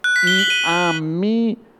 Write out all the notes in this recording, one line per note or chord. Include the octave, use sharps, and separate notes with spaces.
F#6
B6
G7
F#7
D#7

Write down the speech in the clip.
y a mí